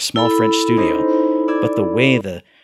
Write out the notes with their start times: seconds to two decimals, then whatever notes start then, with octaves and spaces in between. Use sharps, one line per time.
0.16 E4 A4 B5
0.77 C#4 D#4 C5
1.48 D5 E6 G#6